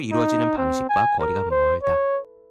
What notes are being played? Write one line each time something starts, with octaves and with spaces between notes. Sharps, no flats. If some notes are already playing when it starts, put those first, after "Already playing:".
D#4
C4
G#5
A#4
C5
C#5